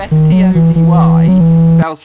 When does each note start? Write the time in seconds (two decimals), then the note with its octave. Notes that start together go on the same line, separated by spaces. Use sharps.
0.11 D#3
0.32 F#3
0.55 E3
0.76 E3
1.28 F#3
1.41 E3